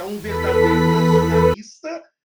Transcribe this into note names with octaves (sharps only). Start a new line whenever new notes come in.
E2 A4 B4 B5 B6